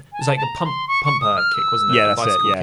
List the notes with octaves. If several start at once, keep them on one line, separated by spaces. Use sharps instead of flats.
G#5
A5
A5
A#5
C6
C#6
C#6
D#6
F6
E6
D#6